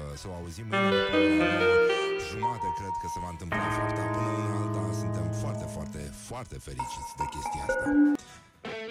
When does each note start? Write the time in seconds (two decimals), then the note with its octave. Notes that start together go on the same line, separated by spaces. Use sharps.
0.73 G3
0.92 B4
1.13 D#4
1.40 F3
1.60 A#4
1.89 G4
2.42 A#5
3.52 A2 G#3 D#4
6.79 A#5
7.21 A#5
7.46 G#5
7.69 C5
7.86 D4